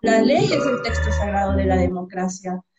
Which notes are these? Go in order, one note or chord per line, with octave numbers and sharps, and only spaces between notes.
G#3 A3 B3 D4 G4 A4
C3 D#3 G4
B4 C#5 D5 D#6 F6
D#2 C#5 A#5 B5 A6
D#5
E2 C4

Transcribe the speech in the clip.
La ley es el texto sagrado de la democracia,